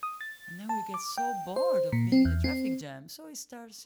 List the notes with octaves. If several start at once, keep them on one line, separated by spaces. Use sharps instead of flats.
D#6
A6
A5
D6
G5
C5
A#2
C4
E2
C4